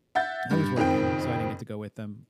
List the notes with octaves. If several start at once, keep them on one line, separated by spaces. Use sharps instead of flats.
E5 F#5 G6 A6
G2
F#1 F2 D#3 C4 G5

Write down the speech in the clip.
I was working, so I didn't get to go with them.